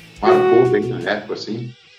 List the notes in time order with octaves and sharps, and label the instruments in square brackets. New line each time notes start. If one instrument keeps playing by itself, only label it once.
[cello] F#4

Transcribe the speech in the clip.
Marcou bem na época, assim.